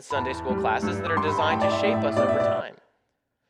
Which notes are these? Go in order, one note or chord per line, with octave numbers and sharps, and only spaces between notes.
B5
E2 A5
G3
G2
D6
G3 C6
B5
A5
A2 G5
D5
E5
A2
E5
B2 D5
E5
D5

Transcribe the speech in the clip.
Sunday school classes that are designed to shape us over time.